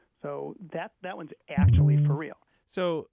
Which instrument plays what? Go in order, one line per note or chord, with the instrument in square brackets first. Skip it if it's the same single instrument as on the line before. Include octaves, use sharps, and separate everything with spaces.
[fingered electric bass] F#3
F#2
A#2
F2
D3